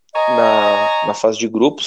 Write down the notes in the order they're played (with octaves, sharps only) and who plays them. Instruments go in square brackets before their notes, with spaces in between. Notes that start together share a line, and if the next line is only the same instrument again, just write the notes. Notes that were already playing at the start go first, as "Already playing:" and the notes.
[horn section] C#5 G#5 A#5 [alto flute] D#5